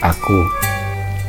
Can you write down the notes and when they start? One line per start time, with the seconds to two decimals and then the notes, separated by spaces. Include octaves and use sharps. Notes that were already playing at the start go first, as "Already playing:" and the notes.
0.21 D6
0.53 C#5